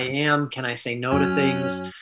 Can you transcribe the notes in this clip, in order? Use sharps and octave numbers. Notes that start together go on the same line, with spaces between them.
F#2 F#3 C#4 G#5